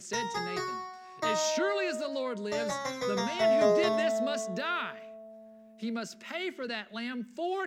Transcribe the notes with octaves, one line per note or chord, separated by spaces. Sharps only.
A#4
G#4
F#4
D#4
D4
C#4
C4
B3
A#3
A3
G#3
A3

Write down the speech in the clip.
said to Nathan, As surely as the Lord lives, the man who did this must die. He must pay for that lamb four